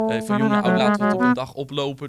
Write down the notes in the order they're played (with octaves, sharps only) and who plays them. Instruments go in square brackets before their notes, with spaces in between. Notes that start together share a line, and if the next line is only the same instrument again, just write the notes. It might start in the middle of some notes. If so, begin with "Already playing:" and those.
Already playing: [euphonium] A3
[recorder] G#3
A3
G#3
[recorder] F#3 [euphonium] A3
[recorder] G#3
[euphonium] F#3 [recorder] G#3
[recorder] B3